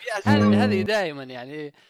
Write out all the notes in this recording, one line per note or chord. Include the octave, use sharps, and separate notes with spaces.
G#2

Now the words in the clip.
هذه هذه دائما يعني